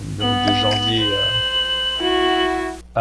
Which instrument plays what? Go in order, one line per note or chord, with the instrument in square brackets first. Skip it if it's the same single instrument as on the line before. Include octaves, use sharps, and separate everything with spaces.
[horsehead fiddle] B3 [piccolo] F#7
[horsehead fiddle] C5
E4 F#4